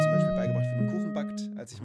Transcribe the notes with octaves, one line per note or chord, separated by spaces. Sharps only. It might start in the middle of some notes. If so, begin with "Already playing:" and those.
Already playing: D#3 D#5
F#3
B2
G#3